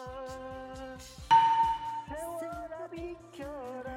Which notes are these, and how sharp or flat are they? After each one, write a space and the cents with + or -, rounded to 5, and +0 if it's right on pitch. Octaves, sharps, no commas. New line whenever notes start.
A#5 -40